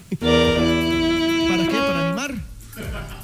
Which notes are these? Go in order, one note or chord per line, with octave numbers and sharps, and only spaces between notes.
E2 A#4 D5
E4
C#4